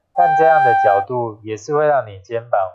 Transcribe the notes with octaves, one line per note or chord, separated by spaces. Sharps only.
G5